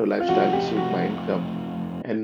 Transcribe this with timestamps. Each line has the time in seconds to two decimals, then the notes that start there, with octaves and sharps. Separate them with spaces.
0.20 F4
0.28 F3 A3 C4 D#4 F#4
0.53 G4
0.77 F#4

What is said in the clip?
a lifestyle to suit my income and